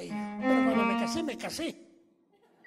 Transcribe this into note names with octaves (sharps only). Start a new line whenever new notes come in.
G#3
C4
A#3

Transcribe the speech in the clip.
ello. Pero cuando me casé, me casé.